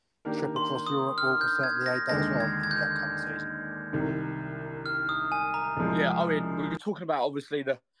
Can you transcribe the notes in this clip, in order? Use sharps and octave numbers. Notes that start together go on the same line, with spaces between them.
D#3 A#3 D4 G4 A#4
C6
D#6
F6
G6
G#6
A#6
D#2 D3 G#3 D4 A#6
G#6
G#6
G6
C2 C3 D#3
F6
D#6
G#5
A#5
C2 C3 F3 G#3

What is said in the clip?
trip across Europe will, will certainly aid that as well in the upcoming season. Yeah, I mean, we were talking about obviously the